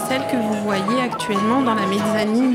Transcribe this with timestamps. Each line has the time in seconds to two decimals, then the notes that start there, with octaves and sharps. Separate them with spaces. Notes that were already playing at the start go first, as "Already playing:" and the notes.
Already playing: E3 D#4 G#4
0.09 A2 G#3 B3
0.72 E2 D#3 G#3 G#4
0.88 C#5
1.12 A4
1.20 B4
1.35 A2 E3 B3 C#5
1.66 C#5
1.97 G#2 E3 B3 E4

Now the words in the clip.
celle que vous voyez actuellement dans la mezzanine